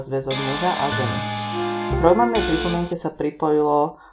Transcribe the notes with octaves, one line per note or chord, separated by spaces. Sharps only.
G#3 D4
A2 F#6 A6
F4
C2 G4
B1 A3 F#5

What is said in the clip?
zväzok muža a ženy. Hromadnej pripomienke sa pripojilo